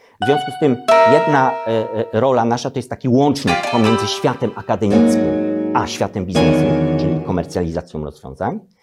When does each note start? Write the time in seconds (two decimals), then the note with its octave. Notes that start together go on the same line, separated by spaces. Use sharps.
0.22 F#5
0.88 A#4 E5
3.47 F4 G4 D5 F5
3.63 A4 D5
3.84 G4 B5 E6
4.91 G#2 F#3 A#3 D#4 G#5
6.35 E2 D3 D#3 F#3 A4 G#5